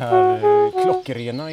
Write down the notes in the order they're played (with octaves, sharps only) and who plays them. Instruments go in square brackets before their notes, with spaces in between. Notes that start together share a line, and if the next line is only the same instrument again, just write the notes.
[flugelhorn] F#4
G#4
F#4